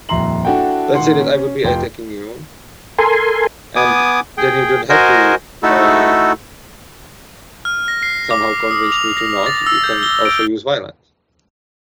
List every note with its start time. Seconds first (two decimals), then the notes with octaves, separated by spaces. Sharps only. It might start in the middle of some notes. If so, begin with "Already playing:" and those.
0.09 D#1 F2 E5 A#5 C6 F#7
0.45 D4 E4 F#4 A4 F#5 G5
0.95 A#2 D#3 A#3 F#5 C6
1.21 C#4
1.64 F1 F4 G5
2.99 A4 A#4 G#5 C6
3.76 B3 G#5 D6 D#6
4.38 G#4 G5
4.89 F#4 A#4 C5 D#5 G#5
5.63 A3 D#4 E4 F#4 A4
7.65 F6
7.88 A#6
8.03 C7
8.31 D6
8.71 D#6
8.92 F7
9.17 A#6
9.46 A6
9.66 E6
9.84 G6
10.03 G7
10.25 D7